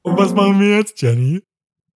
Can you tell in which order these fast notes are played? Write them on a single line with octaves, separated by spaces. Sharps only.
F#3 C4 A#3 G#4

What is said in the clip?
Und was machen wir jetzt, Jenny?